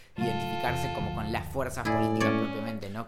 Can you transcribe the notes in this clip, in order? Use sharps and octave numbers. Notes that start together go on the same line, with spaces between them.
C#3 F#3 A3 F4 A4
E2 C3
F#1 D2 F3
A2 E4 G#4 D5
G#3 C4 C#4 C#5 D5